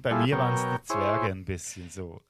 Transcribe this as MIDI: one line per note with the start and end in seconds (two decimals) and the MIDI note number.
0.11 0.25 55
0.11 0.25 64
0.11 0.25 65
0.11 0.25 68
0.11 0.25 69
0.32 0.76 47
0.32 0.76 54
0.32 0.76 70
0.32 0.76 73
0.32 0.76 79
0.90 1.26 64
0.90 1.26 68
0.90 1.26 72
0.90 1.26 73